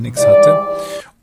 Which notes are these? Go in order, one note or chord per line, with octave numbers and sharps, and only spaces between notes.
G#2 E3 G3 D5